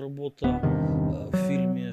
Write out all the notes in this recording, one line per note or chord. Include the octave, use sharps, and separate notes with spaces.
D1 B3
E2 G2 C3 D#3
F#3